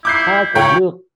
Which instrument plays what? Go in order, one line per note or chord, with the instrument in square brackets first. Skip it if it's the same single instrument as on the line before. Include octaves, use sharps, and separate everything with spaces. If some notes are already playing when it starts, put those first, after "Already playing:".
[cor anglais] E4 [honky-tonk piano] D6 G6 C7
[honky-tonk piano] C#2 G5 G6 [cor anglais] C#5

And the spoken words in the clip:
ถ้าผมเลือก